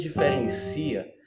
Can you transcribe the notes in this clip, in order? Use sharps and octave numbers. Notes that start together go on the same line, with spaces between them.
F2 G#2 F#3 G4 D#5